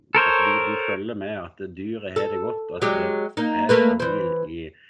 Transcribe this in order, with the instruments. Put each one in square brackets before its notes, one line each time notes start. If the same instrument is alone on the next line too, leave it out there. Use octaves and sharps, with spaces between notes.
[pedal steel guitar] A4 A#4 C5 C#5
[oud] A4
F#3 G#3 G4
A#3 D#4
A3 A#3 B4
E3 C5